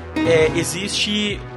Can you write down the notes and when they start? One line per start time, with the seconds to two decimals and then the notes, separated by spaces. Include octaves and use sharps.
0.16 D#4
0.25 A#2
0.33 C#3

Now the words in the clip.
É, existe